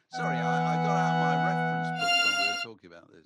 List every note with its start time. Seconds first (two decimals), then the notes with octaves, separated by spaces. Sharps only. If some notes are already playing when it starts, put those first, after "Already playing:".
0.14 E3 B3 E5 F#5
1.96 F5 F6